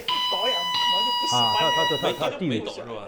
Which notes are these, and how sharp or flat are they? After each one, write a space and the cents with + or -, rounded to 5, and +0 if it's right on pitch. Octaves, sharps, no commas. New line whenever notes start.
B5 +15
B5 -35